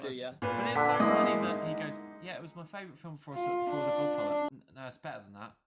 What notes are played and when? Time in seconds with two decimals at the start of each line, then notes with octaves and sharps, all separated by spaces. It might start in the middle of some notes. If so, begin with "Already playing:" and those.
0.42 A#2 B4
0.76 D3 B6
1.00 G#3 A#3 E4 D#5
1.43 D#4
3.34 F4
3.70 D4
4.16 D4